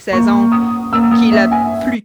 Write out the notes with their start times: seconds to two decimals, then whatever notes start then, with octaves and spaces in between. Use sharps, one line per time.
0.13 A#3 C#6
0.52 D#6
0.92 A#3 E6
1.11 D#6
1.32 E5
1.51 G#5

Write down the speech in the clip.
saisons, qui est la plus